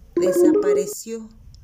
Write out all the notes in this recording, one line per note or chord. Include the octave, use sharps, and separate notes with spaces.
F4
C#5
F4
D#4
G#4